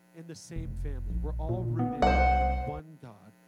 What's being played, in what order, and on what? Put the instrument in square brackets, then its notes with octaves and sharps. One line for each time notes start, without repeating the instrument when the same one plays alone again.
[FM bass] F1
A#1
A#2
B3
[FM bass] C2 [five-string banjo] C5 F#5